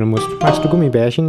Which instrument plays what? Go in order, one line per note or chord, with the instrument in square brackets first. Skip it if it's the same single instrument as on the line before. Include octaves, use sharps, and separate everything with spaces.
[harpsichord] G4
F4
[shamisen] D#4 [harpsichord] F#4